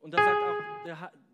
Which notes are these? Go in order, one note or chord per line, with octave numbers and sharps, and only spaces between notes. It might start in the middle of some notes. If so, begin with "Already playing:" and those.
G#4